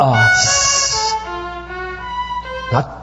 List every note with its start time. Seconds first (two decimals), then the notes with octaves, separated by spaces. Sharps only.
0.14 F#5
0.47 C#5
0.93 A4
1.25 F4
1.68 F#4
2.01 B5
2.44 C5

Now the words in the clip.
us. Not